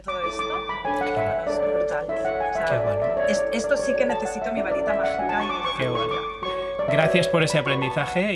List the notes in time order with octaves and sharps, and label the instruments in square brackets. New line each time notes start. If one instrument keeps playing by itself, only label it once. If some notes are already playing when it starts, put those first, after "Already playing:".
[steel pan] D6
E4 A4 C#5 D6
D6
D6
B5
D4 A4 C#5 G#5
F#5
E5
D4 A4 C#5 D5
D5
E4 A4 C#5 E5
F#5
G#5
E5
F#4 A4 C#5 D5
D5
E5
D5
C#5
D5
E4 A4 C#5
D5
C#5
F#4 A4 C#5 D5
A5
F#5
E5
C#4 E4 A4 D5
D5
E5
F#5
D4 F#4 C#5 G#5
A5
C#6
D6
C#6
E4 A4 C#5
C#6
D6
F#4 C#5 C#6
D5
E5
F#4 B4 C#5
D5
B5
F#4 B4 C#6
A5
F#5